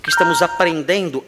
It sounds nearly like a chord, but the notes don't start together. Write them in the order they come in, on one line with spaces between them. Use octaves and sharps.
G6 F6 A#5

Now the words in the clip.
que estamos aprendendo